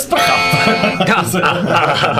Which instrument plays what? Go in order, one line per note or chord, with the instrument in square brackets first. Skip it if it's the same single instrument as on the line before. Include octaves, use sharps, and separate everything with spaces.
[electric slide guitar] C4 A4 [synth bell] F5 E6 [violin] C#7 D#7